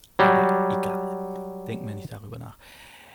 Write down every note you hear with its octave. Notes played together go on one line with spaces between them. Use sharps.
F#3 G3